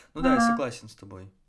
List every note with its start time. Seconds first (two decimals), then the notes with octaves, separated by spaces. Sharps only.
0.22 C4
0.37 A#3